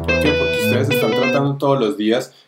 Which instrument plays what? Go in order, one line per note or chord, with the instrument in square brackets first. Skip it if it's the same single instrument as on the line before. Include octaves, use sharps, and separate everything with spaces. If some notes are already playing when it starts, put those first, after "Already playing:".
Already playing: [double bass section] E2 E3
[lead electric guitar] C5
B4
[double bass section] A2 A3
[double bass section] B2 B3 [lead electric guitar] B4
[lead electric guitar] A4
B4
C5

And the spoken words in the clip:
¿Por qué? Porque ustedes están tratando todos los días